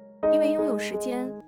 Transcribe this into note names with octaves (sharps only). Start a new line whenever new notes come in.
G#3 D#4 D#5
G#3
G#3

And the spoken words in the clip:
因为拥有时间。